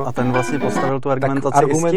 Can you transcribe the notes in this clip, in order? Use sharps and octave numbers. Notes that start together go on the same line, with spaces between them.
D#2
F4 B5 F#6 G6 D7
B3
G3 G#3 A#3 D#4
F3 G#3 F#5 B5 C#6 A#6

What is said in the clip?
A, a ten vlastně postavil tu argumentaci argumentu...